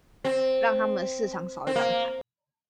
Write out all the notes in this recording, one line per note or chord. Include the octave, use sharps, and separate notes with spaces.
C4
C4
A#3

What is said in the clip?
让他们市场少一张牌，